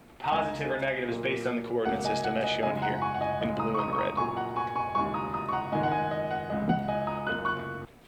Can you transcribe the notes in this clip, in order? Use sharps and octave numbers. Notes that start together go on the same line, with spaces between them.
A#5
C#2 C#3 G#3 D#5 G#5
A#2 F#3 A#3
C#2 C#3 F#3 A#3 F#5
D#5 G#5
F#5
D#5 G#5
F#2 C#3 G#3 D#5 G#5
F#5 A#5
G#5 C#6
F#5
D#5 G#5
C#2 C#3 G#3 D#5
A#5 D#6
C#6
A#5 D#6
C#6
A#5 D#6
A#2 F#3 A#3 G#5 C#6
F#5 A#5
G#5 C#6
G#5 C#6
D#2 C#3 G#3 G#5 C#6
A#5 D#6
A#5 D#6
C#6
F#5 A#5
G#2 D#3 G#3 D#5 G#5
F#5
D#5 G#5
D#5
F#5
C#2 C#3 G#3 D#5
F#5
D#5 G#5
A#5 D#6
F#2 C#3 A#3 F#6
C#6 F#6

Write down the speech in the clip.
positive or negative is based on the coordinate system as shown here in blue and red.